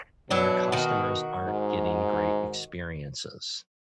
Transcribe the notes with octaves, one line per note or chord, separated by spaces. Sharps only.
B2 E3 F#3 D4
D#3 F#4
G#2